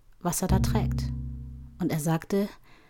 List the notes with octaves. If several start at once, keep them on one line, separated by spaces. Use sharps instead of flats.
C2 A#2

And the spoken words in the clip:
was er da trägt. Und er sagte,